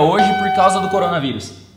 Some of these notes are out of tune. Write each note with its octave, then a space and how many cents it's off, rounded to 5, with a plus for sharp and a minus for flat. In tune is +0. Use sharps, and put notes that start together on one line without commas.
F#5 +35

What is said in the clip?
hoje por causa do coronavírus.